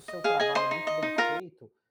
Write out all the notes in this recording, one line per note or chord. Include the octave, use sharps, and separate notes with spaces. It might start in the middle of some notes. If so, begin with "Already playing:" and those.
D#5
G#4 F5
G#4 D#5 G#5
C5 D#5 C6
D#4
D#5
D#4
F4 A#4 A#5